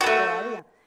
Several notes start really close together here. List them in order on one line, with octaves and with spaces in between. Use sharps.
F#4 B3 A3